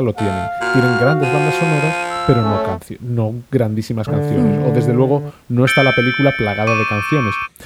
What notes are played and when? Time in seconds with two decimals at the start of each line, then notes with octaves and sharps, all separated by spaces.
0.18 A3 F5
0.61 A#2 F#4 F6
1.22 F3 D#7
2.10 E6
2.42 A3 C#4
4.07 D3
5.67 E6 G6 A6 C#7 D7 G7
6.67 C#6 D6 D#7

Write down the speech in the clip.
lo tienen. Tienen grandes bandas sonoras, pero no, no grandísimas canciones. Mm. O desde luego no está la película plagada de canciones.